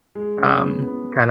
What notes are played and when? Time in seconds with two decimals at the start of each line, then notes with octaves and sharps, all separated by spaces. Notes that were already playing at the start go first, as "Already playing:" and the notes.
0.15 G#3
0.38 C#4
0.60 B3
0.82 B3